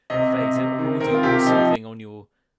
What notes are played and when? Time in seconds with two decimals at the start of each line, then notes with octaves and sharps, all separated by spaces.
0.10 C3 D#5
0.32 C3
0.55 C3
0.79 D#3
1.01 C4 A#4
1.14 F4
1.23 C3 G4
1.46 F3 D#4